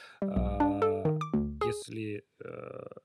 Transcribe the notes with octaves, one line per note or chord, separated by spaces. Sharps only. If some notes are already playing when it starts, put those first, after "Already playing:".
G3
B1
D4
A4
D#3
D6
D2
G#4